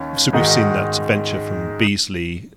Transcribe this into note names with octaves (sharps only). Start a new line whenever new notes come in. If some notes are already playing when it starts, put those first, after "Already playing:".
Already playing: D#2 D#3 C#4
G#2 D#3 G#3 D#4 F#4